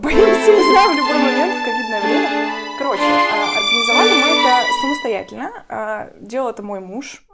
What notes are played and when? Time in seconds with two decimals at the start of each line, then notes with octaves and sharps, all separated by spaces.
0.09 A3 C4 E4 A4
0.56 C6
1.04 B3 D4 G#4 A5
1.52 A5
1.99 A3 D4 G#4
2.47 B5
2.94 D4 F4 G#4 C6
3.43 D6
3.91 B3 D4 A4
4.39 B5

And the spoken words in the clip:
боимся, не знаю, в любой момент в ковидное время. Короче, организовали мы это самостоятельно. Делал это мой муж.